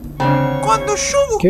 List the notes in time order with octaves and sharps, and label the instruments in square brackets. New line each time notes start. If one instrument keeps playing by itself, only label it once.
[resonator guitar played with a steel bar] C#3 [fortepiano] C4 D4 [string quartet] C#5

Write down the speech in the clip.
Cuando yo ¿Qué?